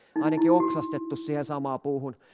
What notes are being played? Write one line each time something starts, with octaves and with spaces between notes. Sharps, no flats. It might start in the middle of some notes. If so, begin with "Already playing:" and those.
D#4
E4
F#4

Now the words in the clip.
ainakin oksastettu siihen samaan puuhun,